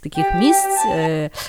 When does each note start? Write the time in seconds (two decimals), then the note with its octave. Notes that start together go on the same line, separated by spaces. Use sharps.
0.16 G4
0.77 A5